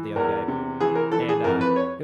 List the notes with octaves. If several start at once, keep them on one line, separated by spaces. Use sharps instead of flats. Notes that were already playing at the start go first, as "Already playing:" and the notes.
Already playing: E3
E2 A#4
C3
E3 G#4
A#4
E3 A4
G#4
F2 A#4
B4
C#5